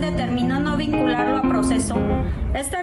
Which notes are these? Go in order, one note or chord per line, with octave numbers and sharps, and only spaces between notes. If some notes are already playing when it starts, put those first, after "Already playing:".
Already playing: F3
A#2
F3
A#2
D#3 D#4 G#4
G#2 D#4 G#4
D#3 C4 F4
G#2
F3 G#3 C4
C4